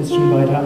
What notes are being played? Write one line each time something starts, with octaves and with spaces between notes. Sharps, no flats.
F4